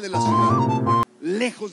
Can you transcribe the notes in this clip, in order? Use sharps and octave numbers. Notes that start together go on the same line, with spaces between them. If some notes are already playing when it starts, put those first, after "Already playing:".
A#2 A#5
A2
C6
A#2
C3 D6
A#5
A5
A#2 C6